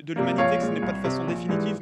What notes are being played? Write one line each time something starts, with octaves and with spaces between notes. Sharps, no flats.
C3 G3 A#3
A#1 C#5 F5
A#2 G#3
C2
C3 G3
A#1
G#2 E3 G3